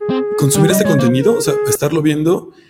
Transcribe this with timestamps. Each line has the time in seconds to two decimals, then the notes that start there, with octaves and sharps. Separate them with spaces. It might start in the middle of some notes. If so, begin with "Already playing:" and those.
Already playing: G#4
0.10 C4
0.55 G3 G4
0.70 G3 D#5
0.85 G#3 C#5
0.99 A#3 C5
1.22 A#4
1.44 G#4